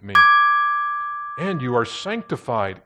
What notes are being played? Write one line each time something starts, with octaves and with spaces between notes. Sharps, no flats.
D6 G#6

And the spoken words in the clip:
me. And you are sanctified